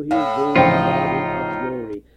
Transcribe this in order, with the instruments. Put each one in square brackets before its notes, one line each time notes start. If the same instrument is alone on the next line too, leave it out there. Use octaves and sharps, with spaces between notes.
[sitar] A2 [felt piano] F5
[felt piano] A1 C#3 F3 [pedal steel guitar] D#4 F4 [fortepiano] C5 G5